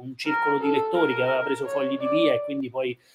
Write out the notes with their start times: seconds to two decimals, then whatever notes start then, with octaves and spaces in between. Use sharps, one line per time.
0.26 A#4
0.61 A4
0.96 A#4
1.66 C#5
2.00 D5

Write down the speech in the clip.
un circolo di lettori che aveva preso fogli di via e quindi poi